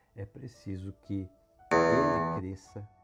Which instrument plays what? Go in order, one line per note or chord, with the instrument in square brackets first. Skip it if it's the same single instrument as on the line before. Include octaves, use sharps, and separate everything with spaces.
[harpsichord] E2